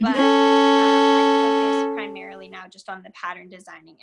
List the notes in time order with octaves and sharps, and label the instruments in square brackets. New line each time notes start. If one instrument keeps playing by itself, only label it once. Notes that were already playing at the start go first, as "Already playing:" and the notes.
[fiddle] C#4 A4